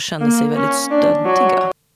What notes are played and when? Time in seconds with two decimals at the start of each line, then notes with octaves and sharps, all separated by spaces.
0.21 A#3
0.56 C#4
0.91 D4
1.25 F#3